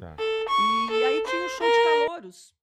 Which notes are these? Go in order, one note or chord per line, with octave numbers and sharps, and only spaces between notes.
A4
C#6
A4
C5
A#4